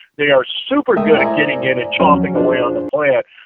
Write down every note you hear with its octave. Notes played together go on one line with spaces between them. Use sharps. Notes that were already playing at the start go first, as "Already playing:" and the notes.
G#3 A3 A#4 E5 G5 D#6
E4 C5 D5 E5 G#5 A#5
D#2 F3 F#3 C#4
D4 F4 G#4 C5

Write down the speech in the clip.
They are super good at getting in and chomping away on the plant.